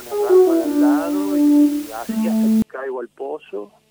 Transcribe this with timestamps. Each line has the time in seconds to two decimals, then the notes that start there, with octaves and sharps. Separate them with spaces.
0.11 G#4
0.29 F#4
0.47 E4
0.65 D4
2.09 A3